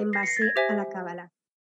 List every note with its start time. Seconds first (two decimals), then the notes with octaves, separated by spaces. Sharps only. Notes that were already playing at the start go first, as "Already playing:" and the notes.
Already playing: B4
0.13 A#6 C7
0.23 C#7
0.27 A#6 C7
0.37 A6
0.42 G#6 A#6
0.56 G4 C5 E5 G#5